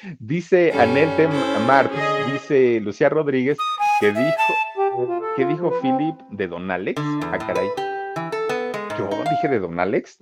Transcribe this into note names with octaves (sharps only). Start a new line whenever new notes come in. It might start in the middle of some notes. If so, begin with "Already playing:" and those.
G2 G3 C#4 A4
E4 A4 C5
D3 G#4 D#5
D#6
G#5
G#4
E5
A5
G4
B2
F4
A4
F4
F3
B4
C4
D3
E2
A2
B4
G4
E3
A4
B3
G#3
G#2
D#4
F5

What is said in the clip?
Dice Anelte Martz, dice Lucía Rodríguez, que dijo, ¿qué dijo Philip de don Alex? Ah, caray. Yo dije de don Alex.